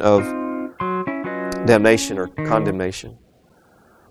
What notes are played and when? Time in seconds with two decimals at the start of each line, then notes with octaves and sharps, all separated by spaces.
0.18 C4 D#4 F4
0.80 F#3 C6
1.07 C#4 E4
1.24 F#3 C#4 F4 B4 D#5
1.74 C#4
2.38 D#3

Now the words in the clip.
of damnation or condemnation.